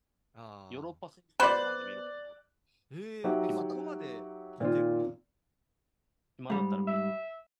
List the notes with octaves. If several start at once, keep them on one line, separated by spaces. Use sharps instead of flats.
B3 C5 D5 B5 F#6
F#3 D#4 F#4 G4 E5 F#5
A#2 D#3 C4 F4
G#2 G3
E5